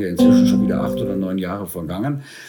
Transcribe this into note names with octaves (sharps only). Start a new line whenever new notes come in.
A#1 B2 G3 B3 G4 C5